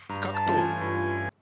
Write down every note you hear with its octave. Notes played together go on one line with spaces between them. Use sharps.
G2 A#5
A5
E3 A3 C#4 F4
G#5
G2